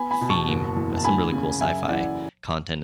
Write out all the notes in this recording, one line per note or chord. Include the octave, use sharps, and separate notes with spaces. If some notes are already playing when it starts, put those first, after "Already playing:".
Already playing: B3 G#5 B5
G#5 B5
B2
A5 C#6
F#1
E2
A5
D2 G#5 B5
C#3
F#2 E5 G#5
E3 D5 F#5